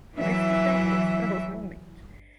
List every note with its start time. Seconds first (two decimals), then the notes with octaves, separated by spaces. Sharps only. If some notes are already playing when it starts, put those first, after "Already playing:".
0.17 E3 F#3 E5